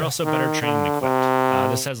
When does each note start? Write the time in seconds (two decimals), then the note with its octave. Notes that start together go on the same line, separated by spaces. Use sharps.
0.24 D#3
0.62 D3
1.01 C3